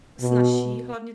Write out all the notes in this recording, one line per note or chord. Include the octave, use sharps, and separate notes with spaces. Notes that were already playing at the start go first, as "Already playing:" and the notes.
B2